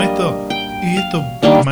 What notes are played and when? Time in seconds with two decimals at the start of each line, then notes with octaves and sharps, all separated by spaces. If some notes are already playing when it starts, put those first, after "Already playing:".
Already playing: G3 A#3 D4 D#5
0.50 G5
0.97 F5
1.43 D#3 G3 A#3 D4